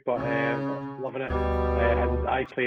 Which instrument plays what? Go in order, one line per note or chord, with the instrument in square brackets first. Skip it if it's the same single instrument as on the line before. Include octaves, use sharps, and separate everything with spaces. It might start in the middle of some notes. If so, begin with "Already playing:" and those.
[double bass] C#3 C#4
[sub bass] D2 [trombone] B2 [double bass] G3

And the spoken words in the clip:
but, uh, but loving it. And I play